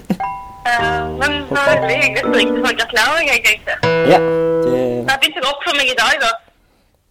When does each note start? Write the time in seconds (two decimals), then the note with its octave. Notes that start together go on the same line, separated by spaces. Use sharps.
0.20 G5 B5
0.79 D#2 F7
1.28 A5
1.67 C3 D#5 B5
1.82 G5
2.23 A#3 B3 D4 E6
3.83 E3